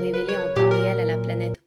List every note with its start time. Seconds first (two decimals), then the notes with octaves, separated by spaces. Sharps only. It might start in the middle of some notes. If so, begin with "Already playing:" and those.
Already playing: C#3 F#3 A#4
0.14 B4
0.29 C#5
0.56 A#2 G4
0.59 F#3
0.71 A#4